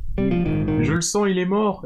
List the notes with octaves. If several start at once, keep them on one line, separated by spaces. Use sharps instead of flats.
G3
F3
A#1 G#2 D#3
D#3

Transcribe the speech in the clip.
Hmm. Je le sens, il est mort.